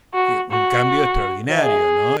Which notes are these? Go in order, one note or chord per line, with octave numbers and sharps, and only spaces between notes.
F#4
F#4
G#4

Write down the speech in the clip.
que un cambio extraordinario, ¿no?